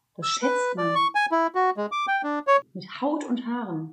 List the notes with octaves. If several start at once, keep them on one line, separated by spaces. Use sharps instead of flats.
E6
B4
D5
C#6
G#5
E4
F#4
G#3
D6
G5
D4
C#5